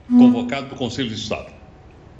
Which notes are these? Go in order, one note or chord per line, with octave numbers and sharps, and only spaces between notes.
B3